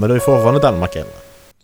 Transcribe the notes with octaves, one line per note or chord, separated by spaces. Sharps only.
C#5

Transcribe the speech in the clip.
Men då är fortfarande Danmark äldre.